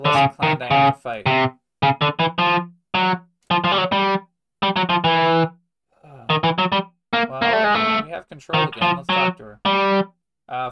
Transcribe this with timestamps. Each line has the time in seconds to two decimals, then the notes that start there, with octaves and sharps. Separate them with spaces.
0.05 D3
0.15 C#3
0.43 D#3
0.71 C#3
1.26 C3
1.83 C#3
2.02 D3
2.20 E3
2.39 F3
2.95 F#3
3.51 F3
3.64 F3
3.72 G3
3.78 F#3
3.92 G3
4.63 G3
4.76 F#3
4.90 F3
5.04 E3
6.30 D#3
6.44 E3
6.59 F#3
6.72 G3
7.13 A#3
7.42 A#3
7.53 A3
7.64 G#3
7.75 A3
8.54 D#3
8.82 F3
9.09 F#3
9.66 G3